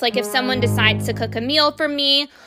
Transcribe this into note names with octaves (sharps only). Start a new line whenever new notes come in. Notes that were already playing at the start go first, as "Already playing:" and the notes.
G#3
G#1 G#2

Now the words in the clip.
Like if someone decides to cook a meal for me